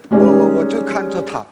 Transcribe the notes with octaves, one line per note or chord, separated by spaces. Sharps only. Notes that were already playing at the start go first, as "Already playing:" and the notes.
G3 G#3 C#4 D#4 D5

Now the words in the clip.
我我我就看着他。